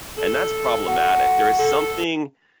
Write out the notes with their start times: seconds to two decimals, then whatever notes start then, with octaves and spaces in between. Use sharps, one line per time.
0.18 A4
0.88 F#4
1.59 A4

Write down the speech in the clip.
And that's problematic. There is something